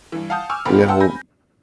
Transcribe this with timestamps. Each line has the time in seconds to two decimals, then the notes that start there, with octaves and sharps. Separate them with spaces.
0.12 G2 E3
0.30 F5 F#5 A5 D#6 G6
0.50 G#5 C#6 D6 E6 F6
0.66 D2 A#2 B3 C4 B5
0.88 F#5 G5 A5 C6 E6
1.00 G#5 B5 G6 A#6